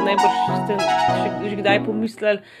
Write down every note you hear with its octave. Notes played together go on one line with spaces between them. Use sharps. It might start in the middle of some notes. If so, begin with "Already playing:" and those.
Already playing: F#3 A#3 C#4 E4 G#5 B5
F#5 A#5
C#3 F#3 B3 E4
E5 G#5
F#5 A#5
F#5 A#5
B2 F#3 B3 E4 D#5 F#5
B2 A#3 C#4 E4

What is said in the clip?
najbrž ste še kdaj pomislili,